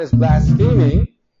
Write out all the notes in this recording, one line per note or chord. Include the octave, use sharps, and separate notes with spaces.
A#2 A#3 C4
C2 C3 E3 G#3
C3 D#3 A#3
D1 G#2 C#3 E3
B2 D4
C2 F#2 A#2 F3